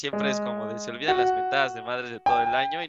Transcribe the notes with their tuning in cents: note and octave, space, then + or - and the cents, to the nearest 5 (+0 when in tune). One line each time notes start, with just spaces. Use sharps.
G#3 +0
F#4 +0
G5 +30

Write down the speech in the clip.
siempre es como de se olvidan las mentadas de madres de todo el año y